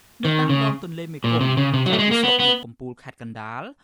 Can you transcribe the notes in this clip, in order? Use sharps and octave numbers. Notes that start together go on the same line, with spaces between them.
D#3
C#3
A#2
C3
C#3
C3
F#3
A3
G#3
A#3
B3
B3